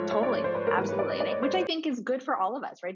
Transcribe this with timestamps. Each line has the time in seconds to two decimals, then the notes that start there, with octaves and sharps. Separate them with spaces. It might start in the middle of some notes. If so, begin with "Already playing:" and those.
Already playing: G#2 F3 A3 C#5
0.11 C#5
0.23 D5
0.33 C#5
0.44 C5
0.55 B4
0.67 A#4
0.77 G#2 E3 G3 A#3 B4
0.89 C#5
0.99 D5
1.10 D#5
1.20 D5
1.31 C#5
1.43 C5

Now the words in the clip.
Totally. Absolutely. And I, which i think is good for all of us right?